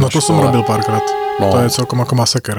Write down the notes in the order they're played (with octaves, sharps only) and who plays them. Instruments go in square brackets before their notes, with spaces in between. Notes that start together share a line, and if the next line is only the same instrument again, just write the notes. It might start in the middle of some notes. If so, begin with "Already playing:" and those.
[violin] G4 G#4